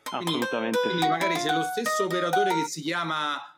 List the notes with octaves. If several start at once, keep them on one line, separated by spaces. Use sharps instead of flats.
C6
C6
C5
B4
F#4
E4
F4
F#5
D#5
D#5
F#5
A#4